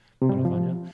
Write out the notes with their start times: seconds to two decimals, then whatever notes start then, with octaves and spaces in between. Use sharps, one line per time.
0.22 C3
0.29 G3
0.37 C3
0.45 F3